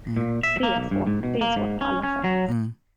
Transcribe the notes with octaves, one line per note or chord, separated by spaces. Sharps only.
A#2
E5
A#3
B1
G2
G#2
B2
A#3
G#2
C#4
C#4
F#3